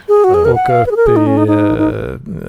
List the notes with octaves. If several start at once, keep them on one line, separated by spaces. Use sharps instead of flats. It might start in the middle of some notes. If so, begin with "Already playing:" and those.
G#4
F#4
G#4
A#4
F#5
F5
B4
G#4
A#4
G#4
D#4
C#4
D#4
D#4
D#4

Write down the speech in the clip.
Ja. åka upp i eh,